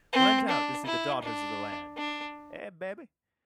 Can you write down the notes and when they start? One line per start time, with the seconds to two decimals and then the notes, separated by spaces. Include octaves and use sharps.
0.13 C4
0.49 D4
0.86 E4
1.23 D4
1.97 D4